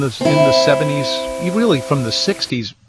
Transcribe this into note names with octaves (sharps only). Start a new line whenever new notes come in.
C4 E4